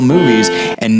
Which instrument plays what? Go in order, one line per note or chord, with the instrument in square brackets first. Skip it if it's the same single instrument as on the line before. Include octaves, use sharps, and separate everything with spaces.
[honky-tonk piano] A#2 F3 C4 F4 A#4 [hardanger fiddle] A3